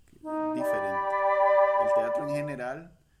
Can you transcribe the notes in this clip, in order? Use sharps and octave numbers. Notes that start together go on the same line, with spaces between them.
D#4
G4 D5 B5